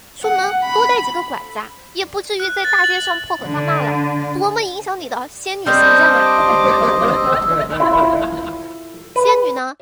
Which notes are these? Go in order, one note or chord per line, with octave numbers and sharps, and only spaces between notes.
F#5
B5
F#6
A6
F#7
D3
G3 C4 D4 C5 D#5 G6
D6
E6
E4 F4
B4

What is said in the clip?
出门多带几个管家，也不至于在大街上破口大骂了，多么影响你的仙女形象啊！仙女呢？